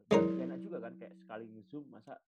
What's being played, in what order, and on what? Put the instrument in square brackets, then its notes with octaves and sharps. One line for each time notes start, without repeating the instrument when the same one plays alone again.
[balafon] F#3 E4 [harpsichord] G#3 C#4 A#4